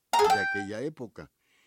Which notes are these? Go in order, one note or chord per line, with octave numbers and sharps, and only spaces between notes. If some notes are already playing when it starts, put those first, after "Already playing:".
A#5
G#4
A4
G5